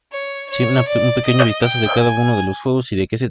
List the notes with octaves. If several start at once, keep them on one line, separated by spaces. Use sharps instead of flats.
C#5
C#5
D5
D#5
G5
G#5